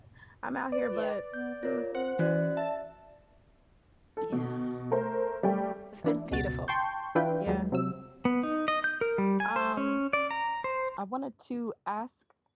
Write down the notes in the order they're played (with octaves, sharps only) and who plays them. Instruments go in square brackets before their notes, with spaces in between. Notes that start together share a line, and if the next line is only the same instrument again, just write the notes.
[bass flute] B4 [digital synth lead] D5
[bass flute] B3 [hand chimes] G6
[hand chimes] F4 A#4 [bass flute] C#5
[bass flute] C4 [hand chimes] C5 [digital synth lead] F#5
[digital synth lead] E3 [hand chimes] C#4 F#4 F#6 [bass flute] D5
[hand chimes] E5 [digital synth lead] A5
[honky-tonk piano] A4
B2
A3 A#4 C5
G3 A3 G5
[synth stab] E3 D4 E4
G1 C#2 B2 F#4 A6
G5 A5 C6 C#6 G6
E3 D4 E4 F4 B4 G5
D#2 F#3 G#3
C3 F#3 E6
[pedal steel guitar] B3
D#4
D#5
G6
A#4
G3
G#5
C5
C#4
D5
A#5
C5